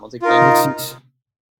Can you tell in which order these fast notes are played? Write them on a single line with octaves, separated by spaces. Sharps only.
F4 A#4 D#4